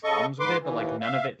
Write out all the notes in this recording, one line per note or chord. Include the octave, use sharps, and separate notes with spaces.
C#3 A4 D#5 C#6
G#2 B4 C6 D6
D#2 E3
E5 F5